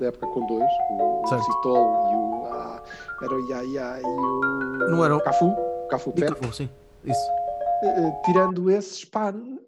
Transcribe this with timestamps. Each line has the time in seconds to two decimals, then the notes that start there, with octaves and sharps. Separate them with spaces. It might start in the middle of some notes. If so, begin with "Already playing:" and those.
0.22 F#4 A4 D5 A5
0.41 F#5
0.61 F5
0.80 F#5
0.99 F#4 A4 D5 F5
1.24 B5
1.41 B5
1.50 C#6
1.75 F#4 A4 D5 F5
1.94 F5
2.05 F5
2.14 F#5
2.32 G#5
2.51 F#4 A4 D5 D6
2.90 G#6
3.00 F#6
3.08 F6
3.18 D6
3.28 F4 B4 D5 C#6
4.04 F4 B4 D5 A5
4.18 B5
4.23 C#6
4.42 F6
4.61 F#6
4.74 F#6
4.80 F4 B4 D5 F6
5.06 D6
5.19 D5
5.31 F5
5.57 F4 B4 D5
6.32 G#4 D5
7.09 G#4 D5 F5
7.29 F5
7.48 D5
7.61 D5
7.66 F5
7.85 G#4 D5 F#5
8.04 G#5
8.24 A5
8.36 C#6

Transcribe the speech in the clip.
da época com dois, o Certo. Citol e o. Ah, era o Yaya e o. Não era o- Cafu, Cafu Pé. acabou, sim. Isso. Eh, tirando esses, pá,